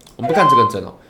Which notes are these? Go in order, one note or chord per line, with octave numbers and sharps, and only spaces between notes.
F5
B4
G5
C6